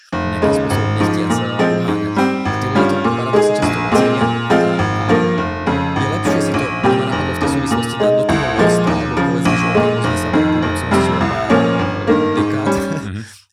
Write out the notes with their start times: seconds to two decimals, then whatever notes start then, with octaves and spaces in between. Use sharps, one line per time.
0.12 F1
0.42 D#2 C#3 G#3
0.70 G#1
1.00 G#2 F3
1.30 A#2
1.59 F3 G#3 C4
1.88 G#2
2.16 G3 C4
2.45 G#1
2.75 G2 G3 C#4 F4
3.04 A#2
3.33 G#3 D#4 G#4
3.62 A#1
3.92 A#2 G#3 C4
4.21 A#2
4.50 F3 G#3 C4 F4
4.79 G#1
5.08 G2 F3 A#3
5.38 F1
5.66 F2 C#3
5.96 G#1
6.25 G#2 F3 G#3 C#4
6.54 A#1
6.83 A#2 G3 C4 G4
7.12 F1
7.41 D#2 C#3
7.71 A#2
8.00 G#3 D#4
8.29 C2
8.58 A#2 F3 G#3
8.87 D#2
9.17 C#3 F3
9.45 A#1
9.74 A#2 G#3
10.04 F1
10.33 F2 D#3
10.62 F1
10.91 F2 C3 G3 C4
11.21 C2
11.49 A#2 F3 A#3 C#4
11.79 G1
12.07 G2 D#3 A#3
12.37 G#2
12.66 G3 C#4